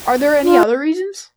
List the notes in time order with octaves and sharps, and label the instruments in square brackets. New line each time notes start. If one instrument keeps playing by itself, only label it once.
[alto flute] F4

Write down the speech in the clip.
Are there any other reasons?